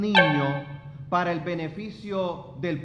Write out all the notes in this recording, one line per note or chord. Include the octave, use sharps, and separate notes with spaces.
C#5 G5 A5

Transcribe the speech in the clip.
niño para el beneficio del